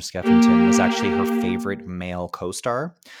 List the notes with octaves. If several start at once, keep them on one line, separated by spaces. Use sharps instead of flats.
A#3 G4